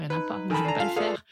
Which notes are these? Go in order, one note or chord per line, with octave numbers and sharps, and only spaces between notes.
D#4 B4
D#3 A4 G#5 A5 B5
D4 A#5 C7
F4 F5
G#4 A4 B4 D5 F5